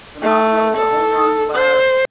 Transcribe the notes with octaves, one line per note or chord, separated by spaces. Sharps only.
A3
A4
C5